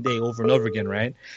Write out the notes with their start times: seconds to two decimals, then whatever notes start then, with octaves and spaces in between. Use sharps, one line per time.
0.06 D#6
0.44 A4